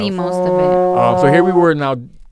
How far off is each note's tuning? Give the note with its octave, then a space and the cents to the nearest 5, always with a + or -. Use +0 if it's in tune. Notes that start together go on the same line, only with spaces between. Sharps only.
F#3 -35
F#3 -30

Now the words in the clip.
see most of it. Um, so here we were now